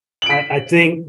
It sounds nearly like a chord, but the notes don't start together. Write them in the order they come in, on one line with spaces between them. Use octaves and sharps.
F#7 D7 B6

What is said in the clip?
I, I think